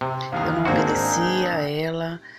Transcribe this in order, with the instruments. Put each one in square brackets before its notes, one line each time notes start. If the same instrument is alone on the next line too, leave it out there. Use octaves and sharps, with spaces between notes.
[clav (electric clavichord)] C3
[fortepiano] A#1 D#2 D#3 [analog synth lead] F5
[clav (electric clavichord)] G#1 F#4 [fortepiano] A#3 C5 [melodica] C4 D#4 G#4 [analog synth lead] D4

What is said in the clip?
Eu não obedecia a ela,